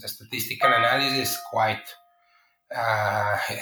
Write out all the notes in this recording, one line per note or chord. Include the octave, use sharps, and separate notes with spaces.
F5 D#6 A#6 G7